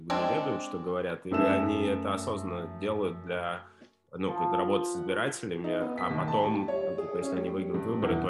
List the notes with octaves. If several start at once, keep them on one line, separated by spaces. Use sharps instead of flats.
G#3 C4 D4
F#2 A3 A4 E5 E6 E7
F3
F#5
D#4
B3
B6
D#2
A5
G3
C#5
G#4
C#4
G3
G2
E2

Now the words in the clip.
бы не ведают, что говорят, или они это осознанно делают для ну, какой-то работы с избирателями, а потом, там, типа, если они выиграют выборы, то